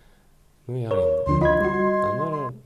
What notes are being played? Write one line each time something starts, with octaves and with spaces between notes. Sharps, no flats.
A#4 C#5
D2 D3 F3 C6
F4 D#5 B5 G#6
G3 F#4 C6
C6